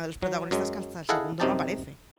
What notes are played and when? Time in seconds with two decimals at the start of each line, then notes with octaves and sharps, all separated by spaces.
0.23 F#3
0.51 F#2 F#3 G#3
1.09 E4 G#4 A4 D#5 F5 F#5
1.40 F#2 C3 C4 D#4 G4 A5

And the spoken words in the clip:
de los protagonistas que hasta el segundo no aparece.